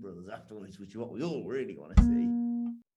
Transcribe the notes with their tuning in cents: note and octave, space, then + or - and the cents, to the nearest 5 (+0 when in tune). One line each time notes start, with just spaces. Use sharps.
A#3 +30